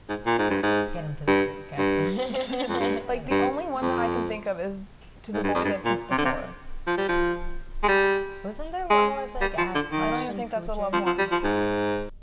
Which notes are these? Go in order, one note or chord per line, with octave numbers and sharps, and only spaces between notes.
G#2
A#2
G#2
G2
G#2
G2
G2
F2
G2
G2
F2
G#2
G2
F2
G2
A#2
C3
D3
C3
F3
G3
F3
G#3
G3
G#3
G3
F3
D3
D#3
F3
F3
G3
F3
G#2